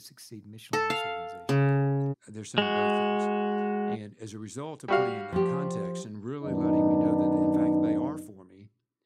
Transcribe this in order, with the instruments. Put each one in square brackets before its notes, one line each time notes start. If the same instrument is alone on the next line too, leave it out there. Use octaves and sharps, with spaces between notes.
[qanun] A4
F5
C#3
[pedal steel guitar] G#3 F#4
[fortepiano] G3 F#4 F5
[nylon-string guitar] F3 G4
[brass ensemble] F#2 D#3 B3 D4 D#4